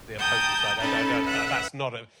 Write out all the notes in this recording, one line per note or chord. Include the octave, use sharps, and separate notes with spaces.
G5 A5 A#5 D#6 G6
C#4 D#4 A4 A5 B5
B4 E5 F#5 F#6